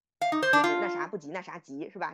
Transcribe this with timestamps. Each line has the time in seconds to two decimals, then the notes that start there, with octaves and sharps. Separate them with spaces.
0.21 F5
0.32 D#4
0.43 C5
0.53 D4
0.64 F4